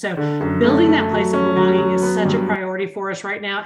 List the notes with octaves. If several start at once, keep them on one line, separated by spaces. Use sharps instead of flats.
D3
F#2
A3
A3
F#3
C#4
F#3
F#3
B3
G2